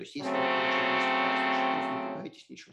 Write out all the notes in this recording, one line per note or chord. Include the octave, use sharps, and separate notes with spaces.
C#3 F#3 A3 C4